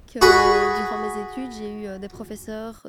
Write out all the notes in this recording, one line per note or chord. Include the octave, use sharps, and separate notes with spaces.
F#4 G#4 B5